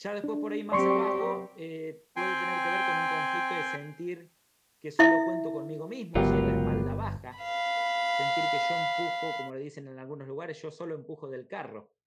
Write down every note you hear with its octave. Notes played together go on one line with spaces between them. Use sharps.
D4
F#3 C4 G4 D5 C6 C#6
C4 G5 G#5 C6
E4 E5
G1 C#2 F#3 B3 F4 G4 A#4
F5 B5